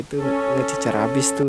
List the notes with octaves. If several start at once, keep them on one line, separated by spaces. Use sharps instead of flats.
C#4 A4
C#4